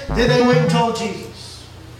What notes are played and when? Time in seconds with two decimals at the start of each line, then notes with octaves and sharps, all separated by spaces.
0.09 G#1
0.28 D3
0.40 B3
0.53 D#3
0.67 E3